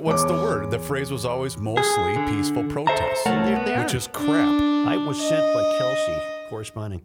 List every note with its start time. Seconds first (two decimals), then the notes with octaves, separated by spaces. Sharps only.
0.07 E2 C#5 D6
1.77 G#4
2.16 D3
2.87 A4 A#4 C5 E5 A5 A#5
3.26 C2 A3 A#4 C#5 F#5 A5
3.56 B3
4.17 D4
5.21 D#5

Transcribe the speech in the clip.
what's the word? The phrase was always mostly peaceful protests, And they- they which aren't. is crap. I was sent by Kelsey, correspondent